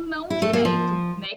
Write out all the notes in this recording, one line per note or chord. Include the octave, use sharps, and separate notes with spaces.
E4
A3
A#3
F3